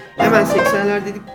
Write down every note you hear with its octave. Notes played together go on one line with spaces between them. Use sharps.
D2 C3 E3 F5
E5
D5
C5
C#5